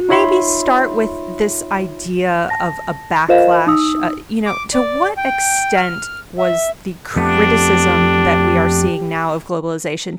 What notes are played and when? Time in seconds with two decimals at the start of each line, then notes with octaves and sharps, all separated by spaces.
0.09 D#4 F4 C#5 E5 B5 C6
2.50 A5 A#6
3.29 F4 A#4 C5 D#5 F5 E7
3.67 D#4 D#6 E6
4.46 D6
4.73 D5
5.17 G5
5.76 F6
6.38 E5
7.16 F2 A3 B3 D4 G4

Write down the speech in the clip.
maybe start with this idea of a backlash? Uh, you know, to what extent was the criticism that we are seeing now of globalization,